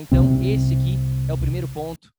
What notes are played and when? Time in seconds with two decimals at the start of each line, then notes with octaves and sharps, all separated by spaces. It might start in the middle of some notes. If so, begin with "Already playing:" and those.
0.12 C2 C3 C4